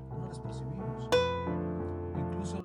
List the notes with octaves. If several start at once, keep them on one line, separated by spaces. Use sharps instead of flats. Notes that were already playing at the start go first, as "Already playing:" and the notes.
Already playing: C2
B2 A3
C2
B2 A3
F2 B4
D3 F3 A3 D4
F2
D3 F3 A3 D4